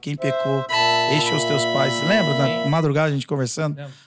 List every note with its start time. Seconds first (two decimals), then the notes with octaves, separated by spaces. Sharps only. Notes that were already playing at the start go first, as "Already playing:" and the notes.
0.20 C5 E5
0.69 A#2 E5 A5 B5
1.26 B5